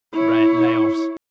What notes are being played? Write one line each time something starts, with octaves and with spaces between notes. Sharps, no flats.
E4 C#5